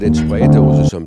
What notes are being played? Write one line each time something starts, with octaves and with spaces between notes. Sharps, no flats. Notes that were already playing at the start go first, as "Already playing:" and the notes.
D#2
D3 A3 C4